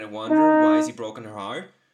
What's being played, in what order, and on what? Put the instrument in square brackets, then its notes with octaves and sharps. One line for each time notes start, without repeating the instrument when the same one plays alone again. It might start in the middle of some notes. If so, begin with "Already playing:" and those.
[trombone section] D#4